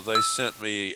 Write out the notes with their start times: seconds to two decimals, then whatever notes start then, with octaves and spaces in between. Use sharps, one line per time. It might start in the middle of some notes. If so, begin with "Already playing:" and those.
0.15 E6